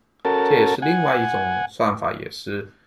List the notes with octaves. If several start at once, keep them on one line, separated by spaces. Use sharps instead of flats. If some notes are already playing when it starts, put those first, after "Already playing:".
C#4 F#4 A4 A#4 A5
F#5 G#5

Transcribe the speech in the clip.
这也是另外一种算法，也是